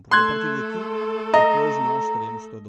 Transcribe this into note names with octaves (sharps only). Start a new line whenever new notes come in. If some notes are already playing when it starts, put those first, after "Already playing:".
A3 A4 C6 F#6 G#6
D#5 A#5